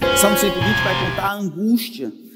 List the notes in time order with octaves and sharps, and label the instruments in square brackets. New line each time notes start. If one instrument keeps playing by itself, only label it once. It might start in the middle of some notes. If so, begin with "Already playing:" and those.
[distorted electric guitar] C#4 [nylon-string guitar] F4 C5
[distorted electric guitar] C3 G#5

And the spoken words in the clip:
Salmo 120 vai contar a angústia